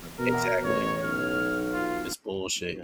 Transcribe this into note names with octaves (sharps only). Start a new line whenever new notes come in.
B2 A#4
A1 C#5
B1 F6
F4